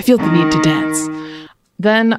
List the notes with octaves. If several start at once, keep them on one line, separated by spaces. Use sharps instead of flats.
D#3